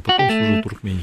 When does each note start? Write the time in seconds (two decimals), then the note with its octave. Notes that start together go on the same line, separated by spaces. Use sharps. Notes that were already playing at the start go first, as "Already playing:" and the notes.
0.09 F#4
0.19 G4
0.29 A3